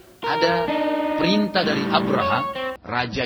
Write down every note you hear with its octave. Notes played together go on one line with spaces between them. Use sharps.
A#4
D4 D#4
A2 G3
C#5
C4